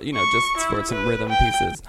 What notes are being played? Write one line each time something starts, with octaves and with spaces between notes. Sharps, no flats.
C#6
E4
B4
G5